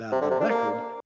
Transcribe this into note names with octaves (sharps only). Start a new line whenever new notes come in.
C3
D3
C3
D4
A#3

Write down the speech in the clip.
out of the record